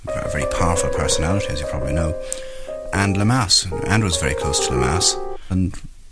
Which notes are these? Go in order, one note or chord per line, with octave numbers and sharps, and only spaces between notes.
C#5 D#5
C5 D5
C5 D5
D5
B4 C#5
B4 C#5
A#4 C5
B4 C#5
C5 D5
C#5 D#5
C5 D5
D#5
C5 D5
C#5 D#5
G4 A4
G#4 A#4
C#5
A#4 C5
G#4 A#4
G4 A4
G4
F#4 G#4